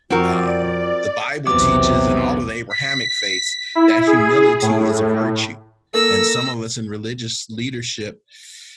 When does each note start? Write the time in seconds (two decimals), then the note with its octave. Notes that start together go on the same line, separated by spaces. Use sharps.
0.10 F2 C4 F4 F#4 A#4 D5
1.47 B1 E2 C3 F#3 B3 D6
2.70 B6
3.75 E4
4.07 G#4
4.62 A2
5.94 A#3 A4 E6 A#6